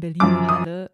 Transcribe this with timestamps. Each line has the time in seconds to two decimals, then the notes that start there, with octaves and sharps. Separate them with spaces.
0.20 F#2 F3 D6
0.49 D#6